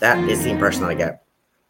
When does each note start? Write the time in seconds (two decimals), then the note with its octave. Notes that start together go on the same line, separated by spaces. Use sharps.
0.12 F2 D#3 F3 A#3 F4
0.41 D#4
0.70 C4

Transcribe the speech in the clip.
That is the impression that I get.